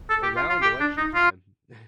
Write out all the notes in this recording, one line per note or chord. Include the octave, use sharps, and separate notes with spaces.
A4
G4
F4
F4
G4
D4
D#4
F4